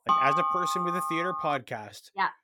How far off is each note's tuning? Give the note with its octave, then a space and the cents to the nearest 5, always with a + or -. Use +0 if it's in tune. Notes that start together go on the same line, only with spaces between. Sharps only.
G#5 -45 C6 +45 D#6 -25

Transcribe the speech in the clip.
Like as a person with a theater podcast yeah.